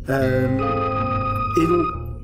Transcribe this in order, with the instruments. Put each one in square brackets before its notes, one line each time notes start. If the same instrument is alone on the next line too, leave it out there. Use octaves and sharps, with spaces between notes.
[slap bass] G#2 [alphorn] C4
[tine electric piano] G#4 A4 F5 [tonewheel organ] D#6
[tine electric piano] G2 B2 A#3
F3 D#4 G4
D#2 A#2